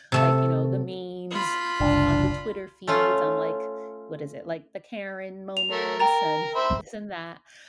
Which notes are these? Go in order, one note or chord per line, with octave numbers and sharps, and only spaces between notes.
C3 A3 A4
F4 B5
F#1 C2 D4
A3 C#4 F4 F5
F7
A3 A#4
A#4 G5 A#5 A6
C5 E5 B5